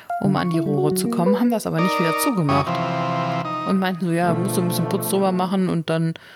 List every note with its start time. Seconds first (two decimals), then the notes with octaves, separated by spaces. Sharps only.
0.10 F5
0.24 D3
0.37 C#6
0.54 E4
0.66 G3
0.78 F#4
0.92 F#3
1.06 A#3
1.26 B4
1.79 D#4 A#4 D5
2.49 F#2 E3 G3 C#4 C#5 D#6
2.67 C3 E3 F3
3.45 D#4
4.21 B2 D3 F3 A3